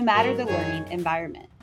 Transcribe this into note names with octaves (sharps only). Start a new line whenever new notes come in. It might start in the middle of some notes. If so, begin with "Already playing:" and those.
G#2 F#3 F#4 A#4
F#2 D#3 F#3 G#4 C#5